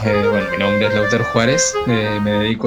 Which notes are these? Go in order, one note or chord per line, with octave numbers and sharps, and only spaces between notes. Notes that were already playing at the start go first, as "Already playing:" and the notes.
A#4
G#4
A#4
C5
D5
C5
C5
A#4
C5
C5
D5
D5
C5
G#4
F4
D#4
D#4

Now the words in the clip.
eh, bueno, mi nombre es Lautaro Juárez. eh, me dedico